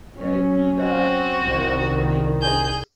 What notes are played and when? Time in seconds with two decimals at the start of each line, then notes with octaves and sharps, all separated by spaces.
0.17 F#3 C#4
0.81 C4 F#4
1.43 C2 D#3
2.41 G#4 G6